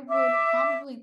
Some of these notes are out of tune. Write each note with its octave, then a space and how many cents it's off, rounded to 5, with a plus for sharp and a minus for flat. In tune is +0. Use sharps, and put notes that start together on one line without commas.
E5 +10 D6 +5